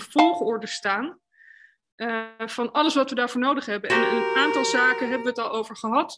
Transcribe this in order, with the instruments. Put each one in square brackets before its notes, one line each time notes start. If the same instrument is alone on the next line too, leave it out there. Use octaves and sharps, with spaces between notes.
[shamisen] F5 A5 B5
[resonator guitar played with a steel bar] F#4 G4 C5 [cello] A#4